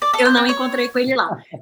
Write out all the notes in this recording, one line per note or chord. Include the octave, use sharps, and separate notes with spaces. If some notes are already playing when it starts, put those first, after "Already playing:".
D5
A4
C5
C4
C#5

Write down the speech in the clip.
eu não encontrei com ele lá.